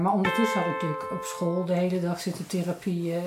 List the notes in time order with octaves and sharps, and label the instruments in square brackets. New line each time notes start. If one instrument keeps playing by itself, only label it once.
[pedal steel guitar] A4 C5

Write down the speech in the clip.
Maar ondertussen had ik natuurlijk op school de hele dag zitten therapieën.